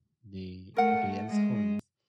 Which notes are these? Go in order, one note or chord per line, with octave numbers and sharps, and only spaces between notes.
A3 A#4 F#5
G#3